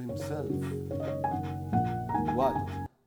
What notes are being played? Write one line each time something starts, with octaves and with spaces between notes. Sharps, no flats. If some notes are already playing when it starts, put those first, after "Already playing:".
F#1 F#2 D#3 C#5
C#5
A#4
G#4
F#1 F#2 C#3 F#4
G#4
F#1 F#2 D#3 C#5
D#5
C#5
G#5
F#1 F#2 D#3 F#5
A#1 A#2 F#5
A#5
D#2 D#3 G#5
G#5
A#5
F#1 F#2 C#3 G#5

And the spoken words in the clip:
himself, What